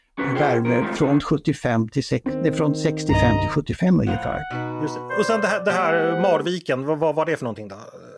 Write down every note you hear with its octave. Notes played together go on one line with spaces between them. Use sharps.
C#4 F#4 B4
F4 G#4 C5 G5
F3 A#4
G#2 C3 D#3 F3 G3 A3
D3 D#3
D#3 C4
C2 G2 D#5 A#5
A2 F3 F5 F#5 A#5
B2 D#4 F#4 B4
C5 D5
G#3 A#3 G4 F#5
C5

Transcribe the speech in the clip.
värme från, 75 till, från 65 till 75 ungefär. Just det. Och sen det här, det här Marviken, vad, vad var det för någonting då?